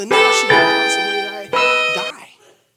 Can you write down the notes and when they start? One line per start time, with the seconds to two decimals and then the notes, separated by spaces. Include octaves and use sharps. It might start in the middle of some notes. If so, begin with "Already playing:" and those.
0.11 G4 A4 B4
0.50 E4 G#4 B4 G5 A6
1.53 B4 D#5 E6